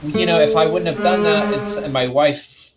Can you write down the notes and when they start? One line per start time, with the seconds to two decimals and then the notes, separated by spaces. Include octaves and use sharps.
0.14 A3
0.98 G#3